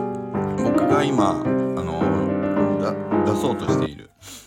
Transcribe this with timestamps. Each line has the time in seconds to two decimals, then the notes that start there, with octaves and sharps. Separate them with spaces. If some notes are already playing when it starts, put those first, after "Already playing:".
Already playing: B2 G3 G#4
0.34 G2 D3 G3
0.58 C4
0.66 D4
0.74 D#4
0.81 F4
0.89 C3 F3 G#3 G4
1.18 D#4
1.45 C3 G3 C4
2.01 G2 D#3 G3 C4
2.14 C4
2.29 D4
2.43 D4
2.56 G#2 D#3 G3 D4
3.11 G2 F3 G#3 D#4
3.68 C3 D#3 G3